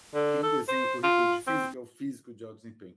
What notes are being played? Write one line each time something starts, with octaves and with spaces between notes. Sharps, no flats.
D3
A4
C5
F4
C4